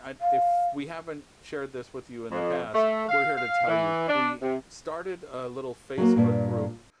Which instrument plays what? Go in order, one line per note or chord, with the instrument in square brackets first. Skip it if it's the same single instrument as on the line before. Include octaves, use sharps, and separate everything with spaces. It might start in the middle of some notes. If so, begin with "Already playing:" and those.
[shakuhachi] F5
[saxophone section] F2
A3
F5
F5
E3
D4
C3
[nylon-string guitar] F#3 A3 A#3
G2 A#2